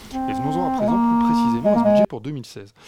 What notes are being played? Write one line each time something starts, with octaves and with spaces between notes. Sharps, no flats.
C4
G#3
A#3
G#3
A#3
G#3